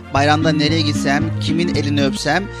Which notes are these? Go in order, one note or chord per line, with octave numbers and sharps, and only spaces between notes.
G#2
E3 C#4
G#2
G#3 C#4
G#2
G#3 C#4
G#2
G#3